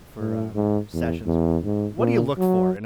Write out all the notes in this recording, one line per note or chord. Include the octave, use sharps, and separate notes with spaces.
A2
G#2
E2
E2
G#2
A#2
F#3